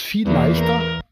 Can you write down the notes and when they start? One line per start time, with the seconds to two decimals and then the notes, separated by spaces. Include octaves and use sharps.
0.25 E2 A#3
0.60 A#4